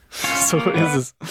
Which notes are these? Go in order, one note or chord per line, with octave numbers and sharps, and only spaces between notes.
C#4 F4 C#5
A#3
B3 B4